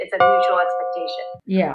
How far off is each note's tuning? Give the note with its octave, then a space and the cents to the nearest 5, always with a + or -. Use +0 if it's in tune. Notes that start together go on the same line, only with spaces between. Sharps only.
C5 +5 F#5 -40 D6 +0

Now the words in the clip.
It's a mutual expectation. Yeah.